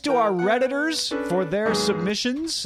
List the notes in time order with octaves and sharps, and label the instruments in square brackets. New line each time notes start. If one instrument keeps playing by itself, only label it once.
[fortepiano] E3 A#4 G5
B3 F#5
C#4 D4 A4 B4
D#2 G#2 F#3 B3 G#4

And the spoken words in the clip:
to our Redditors for their submissions.